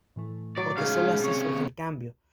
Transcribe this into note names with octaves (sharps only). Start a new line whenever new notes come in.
A2 E3 A3
F#3 D5
G#2 C#3 F5
C3 C#5
D#3 G3 B3